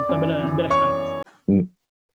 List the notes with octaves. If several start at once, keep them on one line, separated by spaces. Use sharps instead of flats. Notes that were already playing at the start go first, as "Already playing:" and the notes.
Already playing: D5 D6
F#2 E3
F#2 E3
C#5 C#6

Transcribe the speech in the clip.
C'était une belle, expérience. Mm.